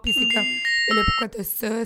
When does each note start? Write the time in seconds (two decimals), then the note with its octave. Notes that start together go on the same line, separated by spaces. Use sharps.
0.07 F7
0.31 C7
0.65 A#6
0.91 E6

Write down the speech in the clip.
puis c'est Mhm. comme, mais là, pourquoi t'as ça?